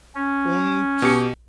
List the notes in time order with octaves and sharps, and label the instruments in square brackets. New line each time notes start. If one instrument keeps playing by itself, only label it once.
[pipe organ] C#4
[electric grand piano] B2 G4 C#7